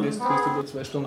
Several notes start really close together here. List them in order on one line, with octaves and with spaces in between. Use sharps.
B3 C4 G#4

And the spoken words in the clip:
gehst, gehst über zwei Stunden.